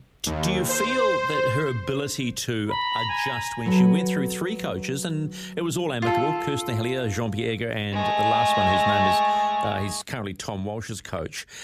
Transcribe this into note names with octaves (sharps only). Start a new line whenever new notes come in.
D#2
C5
A#5 B5
G#5
F#3 F#4 A4 B4
F4 A4
G#3 A3